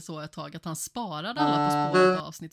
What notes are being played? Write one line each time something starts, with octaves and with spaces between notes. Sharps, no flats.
D3
F#3